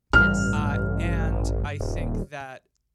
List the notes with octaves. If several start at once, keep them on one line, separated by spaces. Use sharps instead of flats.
A1 G2 C#3 F6
D#1